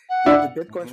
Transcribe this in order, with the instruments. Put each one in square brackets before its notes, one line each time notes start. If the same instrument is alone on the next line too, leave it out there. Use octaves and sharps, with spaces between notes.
[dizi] F#5
[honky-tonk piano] D4 E4